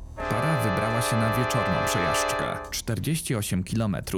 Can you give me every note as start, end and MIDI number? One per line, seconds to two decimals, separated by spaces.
0.18 2.68 62
0.18 2.68 67
0.18 2.68 68
0.18 2.68 72
0.18 2.68 74
0.18 2.68 76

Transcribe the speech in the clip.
Para wybrała się na wieczorną przejażdżkę 48 km